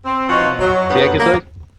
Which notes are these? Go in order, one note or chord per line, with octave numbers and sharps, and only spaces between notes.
C4
E3 F3 D#4 F4 F#4 C#5
F#3
D2 G2 F#3 B3
A#3